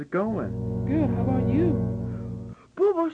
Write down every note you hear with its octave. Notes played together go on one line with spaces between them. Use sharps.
A#1 F#2